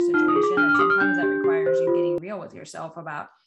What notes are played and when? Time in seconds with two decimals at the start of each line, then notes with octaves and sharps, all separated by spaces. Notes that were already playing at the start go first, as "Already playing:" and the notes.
Already playing: F4
0.14 D#4 F6
0.28 D#6
0.36 G#4
0.43 D6
0.57 D4 F6
0.69 F6
0.75 D6
0.79 G4 D#6
0.90 F6
1.00 D4 G6
1.23 G4
1.44 G4
1.66 C5
1.87 F4